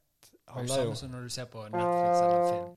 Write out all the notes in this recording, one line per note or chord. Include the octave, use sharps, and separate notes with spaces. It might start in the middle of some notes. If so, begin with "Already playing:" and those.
F3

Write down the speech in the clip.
Det er jo sånn som når du ser på Netflix eller en film.